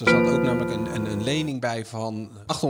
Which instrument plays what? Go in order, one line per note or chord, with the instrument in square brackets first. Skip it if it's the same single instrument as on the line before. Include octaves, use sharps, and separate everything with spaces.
[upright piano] D#2 F3 B4 F6 B6 D7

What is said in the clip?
Er zat ook namelijk een, een, een lening bij van